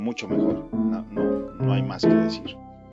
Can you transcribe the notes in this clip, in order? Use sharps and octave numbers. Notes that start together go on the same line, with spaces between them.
D#3 G#3 C#4 E4
A2
G#3 C#4 G#4 C5
C3
E3 A3